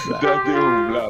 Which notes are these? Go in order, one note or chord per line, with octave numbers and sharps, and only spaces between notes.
G4
F4